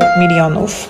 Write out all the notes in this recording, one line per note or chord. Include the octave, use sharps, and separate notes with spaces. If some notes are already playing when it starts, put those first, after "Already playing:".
F5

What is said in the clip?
milionów.